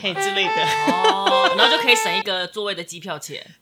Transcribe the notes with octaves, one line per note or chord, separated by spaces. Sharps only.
G4
A4
C5
A#4
A4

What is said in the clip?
嘿之类的哦，然后就可以省一个座位的机票钱。